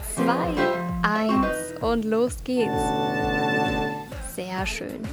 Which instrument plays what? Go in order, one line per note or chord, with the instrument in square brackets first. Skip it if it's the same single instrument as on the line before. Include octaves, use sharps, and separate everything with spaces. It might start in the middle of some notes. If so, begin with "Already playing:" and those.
[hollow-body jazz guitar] E2 F3 C4 B4
G3 F4 G4 C5 D#5 E5
F3
E5
C4 F#4
D#4 B4 D#5
[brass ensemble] A1 B2 D3 F#4 A5